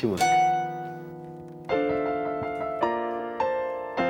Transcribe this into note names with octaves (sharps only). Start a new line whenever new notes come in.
D#3 F3 B3 F#5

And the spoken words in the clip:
de Música.